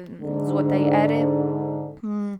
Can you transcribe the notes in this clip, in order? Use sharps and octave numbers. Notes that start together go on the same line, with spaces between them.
G#2 D3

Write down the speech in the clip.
złotej ery.